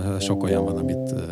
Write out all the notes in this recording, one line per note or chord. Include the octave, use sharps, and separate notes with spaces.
G2
G2
C3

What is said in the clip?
sok olyan van, amit